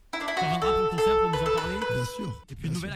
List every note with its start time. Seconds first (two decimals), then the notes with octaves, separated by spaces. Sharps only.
0.13 E4
0.21 D4
0.28 E4
0.37 F#4
0.62 A4
0.98 A4
1.33 B4
1.46 A4
1.58 B4
1.82 B4